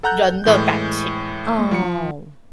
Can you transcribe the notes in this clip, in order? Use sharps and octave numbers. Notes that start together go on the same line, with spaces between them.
A4 F#5 A#5 F#6 G6
A2 E3 G#3 G6
F3 C#7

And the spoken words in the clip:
人的感情哦，